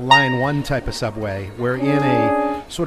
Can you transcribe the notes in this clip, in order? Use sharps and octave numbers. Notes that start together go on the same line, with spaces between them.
A#5
C#4 D4 G#4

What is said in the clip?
line one type of subway. We're in a sort